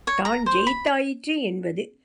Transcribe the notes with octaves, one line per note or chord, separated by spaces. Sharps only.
C#5
A#5
C5
B5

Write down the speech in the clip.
தான் ஜெயித்தாயிற்று என்பது.